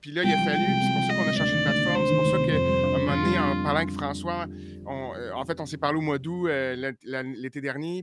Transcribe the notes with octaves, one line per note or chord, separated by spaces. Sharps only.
C2 G5
F3
G#3 G5
C3
C2
F3
G#3 D#5
C3
D2 D5
D#3
D2
C3
D2 C5
D#3
D2
C3
F2 C5
G3
D4
D3
F2 F4
G3
D4